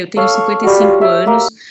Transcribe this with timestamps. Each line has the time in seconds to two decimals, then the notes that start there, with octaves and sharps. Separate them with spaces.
0.16 A4 C#5 F5
0.34 C#6
0.64 G3 F#4
0.81 F4
1.01 E5
1.27 A#3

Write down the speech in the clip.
Eu tenho 55 anos,